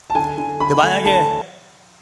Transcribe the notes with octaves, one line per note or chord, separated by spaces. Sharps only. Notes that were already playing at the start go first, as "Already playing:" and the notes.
A5
D3 G#5
D3
D3 B5
A3
D3 A5